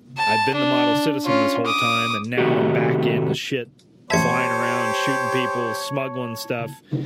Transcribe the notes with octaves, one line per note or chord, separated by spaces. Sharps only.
A5
D4
C#4 F4
D6 D#6
C3 D#3 A3 D#4 F#4 G4
A1 G4 C5 C#5 E5 A5 G#6 C#7